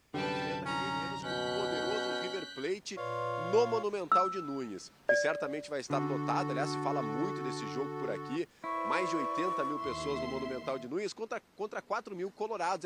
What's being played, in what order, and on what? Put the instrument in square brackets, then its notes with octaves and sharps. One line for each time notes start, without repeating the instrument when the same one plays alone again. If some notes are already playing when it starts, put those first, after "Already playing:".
[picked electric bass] C2 F#2 D3 [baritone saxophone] G3 [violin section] B4 G5 A5
[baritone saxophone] C#4 [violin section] A#5
[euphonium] B2 [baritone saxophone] C#4 [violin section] F#6 G6 B6
[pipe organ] A#2 [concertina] F4 C#5 F5 [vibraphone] B4 D5 C6
[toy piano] E6
D5
[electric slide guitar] D3 [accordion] F#4 A4
[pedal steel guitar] E4 [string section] B4 C5 D5 [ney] C#6
[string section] D#2 E5 C6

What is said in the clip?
Enfrenta ninguém menos que o poderoso River Plate no Monumental de Nunes, que certamente vai estar lotado. Aliás, se fala muito desse jogo por aqui mais de 80 mil pessoas no Monumental de Nunes contra, contra 4 mil colorados.